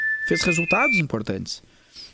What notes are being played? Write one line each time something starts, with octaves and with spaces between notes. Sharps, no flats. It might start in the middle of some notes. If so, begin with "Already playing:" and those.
Already playing: A6
C7
D#7
E7
D#7
D7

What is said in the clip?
Fez resultados importantes.